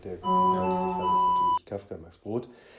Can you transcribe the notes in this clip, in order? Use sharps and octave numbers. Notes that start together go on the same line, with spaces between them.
F#3 B5
A5
B5